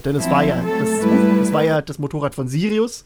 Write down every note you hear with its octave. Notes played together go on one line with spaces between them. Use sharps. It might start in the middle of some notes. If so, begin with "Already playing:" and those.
F3 F#3 C4 E4
F#3 A3 A4
G#2 G3 A3 E4 B4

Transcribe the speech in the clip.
Denn es war ja das, huch, das war ja das Motorrad von Sirius.